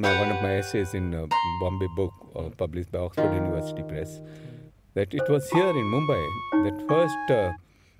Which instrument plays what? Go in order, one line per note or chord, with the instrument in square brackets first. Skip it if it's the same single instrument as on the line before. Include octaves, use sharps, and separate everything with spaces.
[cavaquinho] G4 B4 C#5 F#5
A#5 C6
[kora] D#3 F4 G4
[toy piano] C5
[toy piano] F4 A5 [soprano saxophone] C#6
[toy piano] D#4 C#5
[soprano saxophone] G#5 [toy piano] C#6